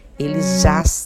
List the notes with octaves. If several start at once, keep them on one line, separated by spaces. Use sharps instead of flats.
F#3 C#4